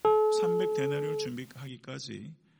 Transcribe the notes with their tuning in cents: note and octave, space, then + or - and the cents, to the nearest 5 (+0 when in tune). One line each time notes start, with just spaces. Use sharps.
A4 -40